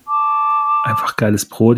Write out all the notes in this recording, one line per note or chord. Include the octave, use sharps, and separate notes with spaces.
A5 C#6 D6